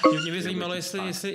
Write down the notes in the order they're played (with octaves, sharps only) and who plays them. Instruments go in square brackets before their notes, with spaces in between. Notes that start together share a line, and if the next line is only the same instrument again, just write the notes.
[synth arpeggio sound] D#4 C5 C#6